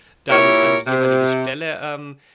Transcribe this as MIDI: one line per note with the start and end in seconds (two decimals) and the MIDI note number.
0.30 0.77 46
0.30 0.77 64
0.30 0.77 67
0.30 0.77 70
0.30 0.77 73
0.86 1.49 48